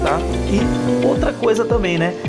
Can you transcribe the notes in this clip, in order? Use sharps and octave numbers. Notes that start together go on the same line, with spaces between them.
F4
B2
B2
B3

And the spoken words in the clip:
tá? E Outra coisa também, né?